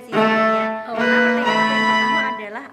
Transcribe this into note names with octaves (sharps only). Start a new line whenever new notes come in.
A3 A4
A#3 B4
A3 B5